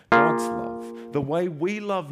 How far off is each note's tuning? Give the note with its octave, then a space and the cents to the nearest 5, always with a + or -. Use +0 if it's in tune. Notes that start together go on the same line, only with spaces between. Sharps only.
A#3 -10 F4 +0 G#4 -40